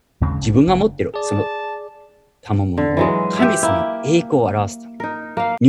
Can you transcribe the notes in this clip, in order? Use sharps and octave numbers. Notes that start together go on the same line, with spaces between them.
D#2 C#3 G#3 C4
B1
D4
F#1
G#4 D5 A5
D3
E3 F#3 G#3
G4 E5
A#3 E4
D#4 A#4
A#3 F5